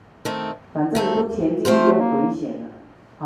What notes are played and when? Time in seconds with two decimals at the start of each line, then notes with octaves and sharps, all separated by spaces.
0.25 D#3 A3 C4
0.95 D#3 A3 C4
1.65 F3 A3 C4 F4 C5
2.00 A#3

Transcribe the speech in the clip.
反正不前进就危险了。